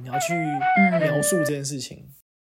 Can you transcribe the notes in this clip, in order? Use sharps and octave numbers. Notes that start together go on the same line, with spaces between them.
F#5
E5
F5
F#5
G5
F#5
F5
E5
D#5
D5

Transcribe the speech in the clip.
你要去嗯描述这件事情。